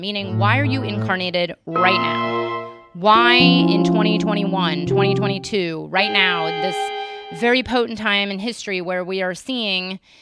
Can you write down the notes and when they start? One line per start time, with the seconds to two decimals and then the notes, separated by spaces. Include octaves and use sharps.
0.22 A2
0.63 A2
1.76 A#2 A#4 E5 C6
3.15 F4
3.40 F3 C#4
3.59 E4
4.87 C3 G4
5.98 G#4 G5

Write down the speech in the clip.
Meaning, why are you incarnated right now? Why in 2021, 2022, right now, in this very potent time in history where we are seeing